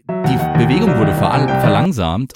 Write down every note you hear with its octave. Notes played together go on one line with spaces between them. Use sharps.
F#3 E5
D#2 F#5
D#3 F#5
D#2
F#3
C2
D#3
C2
A5
C3 G#5
C2 G5
D#3 D5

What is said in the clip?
die Bewegung wurde ver verlangsamt.